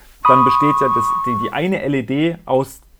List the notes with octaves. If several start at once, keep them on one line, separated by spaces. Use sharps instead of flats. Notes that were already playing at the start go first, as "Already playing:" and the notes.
B5 C#6 D#6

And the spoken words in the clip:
dann besteht ja das, die, die eine LED aus